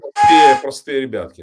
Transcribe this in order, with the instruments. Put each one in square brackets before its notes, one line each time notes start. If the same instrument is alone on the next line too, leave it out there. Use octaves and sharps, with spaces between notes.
[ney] G#5